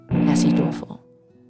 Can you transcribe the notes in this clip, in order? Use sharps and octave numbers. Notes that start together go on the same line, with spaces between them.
C3 F3 A#3 D4